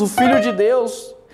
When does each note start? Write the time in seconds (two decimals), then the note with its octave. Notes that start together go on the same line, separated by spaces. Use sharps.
0.18 F#5
0.25 F5
0.33 D#5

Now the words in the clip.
o Filho de Deus?